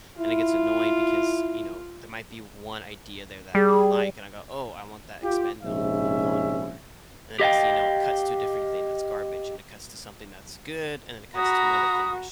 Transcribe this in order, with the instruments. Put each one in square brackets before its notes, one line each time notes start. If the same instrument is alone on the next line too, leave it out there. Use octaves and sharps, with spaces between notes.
[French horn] E4 [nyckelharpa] F4
[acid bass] G3 [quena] G#4
[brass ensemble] F4 G4
A#1 G#2 C3 C#4 E5
[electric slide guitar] G4 D#5 F5 G5
[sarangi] F#4 [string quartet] A#5 B5 [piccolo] D#6